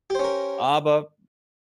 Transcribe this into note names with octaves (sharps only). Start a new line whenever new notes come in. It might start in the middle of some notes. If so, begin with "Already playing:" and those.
C#4 G4 A#4 C5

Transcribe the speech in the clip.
Aber